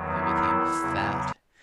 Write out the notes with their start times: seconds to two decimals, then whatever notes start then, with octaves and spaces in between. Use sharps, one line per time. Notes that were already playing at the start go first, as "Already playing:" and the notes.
Already playing: E2 D#3 F#3
0.11 E3 E4
0.80 E2 C#3 F#3